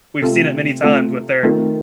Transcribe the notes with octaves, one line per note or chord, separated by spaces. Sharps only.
C3 A3 C4 F4 A4
A3 C4 F4 A4
D#3 A3 C4 F4 A4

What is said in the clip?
We've seen it many times with their